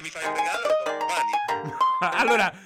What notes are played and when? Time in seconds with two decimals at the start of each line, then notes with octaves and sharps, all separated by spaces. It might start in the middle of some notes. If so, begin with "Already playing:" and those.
0.22 C3 D#3 G#3
0.38 G#5
0.54 F5
0.65 D5
0.70 D#5
0.86 D#3 G#3 D5
1.01 A#5
1.17 A#5
1.33 G#5
1.48 D3 G3 A#3 A#5
1.81 C6
2.12 C3 F3
2.28 G#5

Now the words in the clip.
mi fai un regalo è dopodomani. Allora,